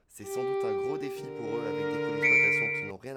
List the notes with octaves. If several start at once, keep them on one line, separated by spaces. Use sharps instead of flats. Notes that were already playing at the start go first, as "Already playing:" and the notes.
G4
D3 A#4
B6 C#7 D7